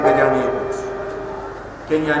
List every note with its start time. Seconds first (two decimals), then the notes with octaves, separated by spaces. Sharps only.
0.04 G4 G#4 D#5 G5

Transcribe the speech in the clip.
gajang ye put kenya